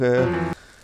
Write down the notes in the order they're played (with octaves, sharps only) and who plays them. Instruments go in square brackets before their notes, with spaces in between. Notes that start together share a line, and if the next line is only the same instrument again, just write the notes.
[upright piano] F2 [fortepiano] F#3
[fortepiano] F3
E3